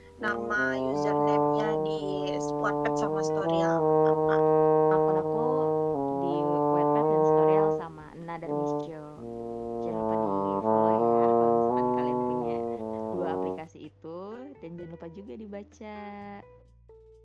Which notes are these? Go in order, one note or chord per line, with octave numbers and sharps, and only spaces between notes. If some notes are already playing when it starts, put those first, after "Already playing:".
A#2
C3
D3
D#3
D3
D#3
E3
D#3
D#3
D#3
C#3
D3
D#3
D3
A#2
A2
G2
A2
A#2
B2
A#2
A2
F#2